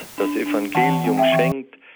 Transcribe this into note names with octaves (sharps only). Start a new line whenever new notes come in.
D4
D4
E3 F#5 A5
C4
E5 G5
E3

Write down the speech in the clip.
das Evangelium schenkt,